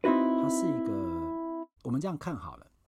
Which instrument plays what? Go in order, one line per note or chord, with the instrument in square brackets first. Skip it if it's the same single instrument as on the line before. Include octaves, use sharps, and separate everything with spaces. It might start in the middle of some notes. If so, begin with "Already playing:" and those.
[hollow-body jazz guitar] C4 D#4 E4 F#4 B4